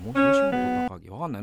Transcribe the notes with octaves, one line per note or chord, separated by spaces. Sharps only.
C#4
G#2 F#3 B3